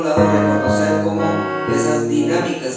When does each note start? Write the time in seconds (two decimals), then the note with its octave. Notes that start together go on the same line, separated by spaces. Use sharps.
0.17 G#2 F3 A#3 D#4
0.67 G#2
1.17 D#3 F#3 C#4 F#4
1.67 A#2
2.17 C#3 G#3 C#4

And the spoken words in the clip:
lado reconocer cómo esas dinámicas